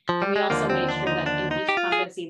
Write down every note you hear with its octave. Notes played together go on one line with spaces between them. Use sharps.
F3
G3
G#3
D#2 D3 F3 A#3
C4
D4
D#4
D4
D#4
G4
F4
G#4